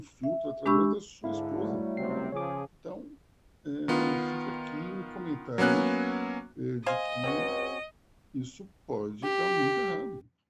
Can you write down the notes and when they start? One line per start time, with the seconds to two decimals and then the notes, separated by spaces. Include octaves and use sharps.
0.23 E5
0.66 G#3 D4 G4 B5 C#6 E6
1.24 G#2 D3 E4 F5
1.59 F#3 G3 A3
1.97 F#1 C3 C4 C7
2.32 C#3 F3 G#4 C#5 D6
3.88 D#3 B3 F4
5.58 F#3 A#3 B3 C#4 F#6
6.86 C5 D#5 F5 G#5
7.24 C#2 C4 C#4 F#4
9.23 G4